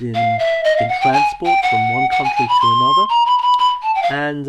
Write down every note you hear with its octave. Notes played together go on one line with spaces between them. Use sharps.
F5
E5
D#5
F5
F#5
G5
G#5
G5
F#5
F#5
G#5
G#5
B5
C6
A#5
B5
A#5
B5
B5
A5
G5
F5